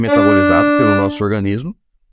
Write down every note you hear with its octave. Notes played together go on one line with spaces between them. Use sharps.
D4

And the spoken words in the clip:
metabolizados pelo nosso organismo